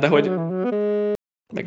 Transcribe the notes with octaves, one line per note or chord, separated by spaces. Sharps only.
G#3
F#3
E3
F#3
B3
G#3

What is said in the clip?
de hogy meg